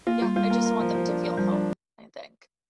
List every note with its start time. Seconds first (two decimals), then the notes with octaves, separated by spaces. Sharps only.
0.07 A#3 F4
0.22 G3 F4
0.36 G3 F4
0.50 A#3 A#4
0.66 A#4
0.80 F3
0.94 F3
1.08 D4
1.24 A#4
1.38 F3 G3
1.52 D4